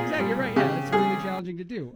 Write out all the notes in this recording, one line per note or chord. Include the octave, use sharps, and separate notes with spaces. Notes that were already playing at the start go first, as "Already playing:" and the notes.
Already playing: A#2 G#4
G3
C#3 G4
G3 G#4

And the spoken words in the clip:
exactly. You're right. Yeah, cats, that's really challenging to do.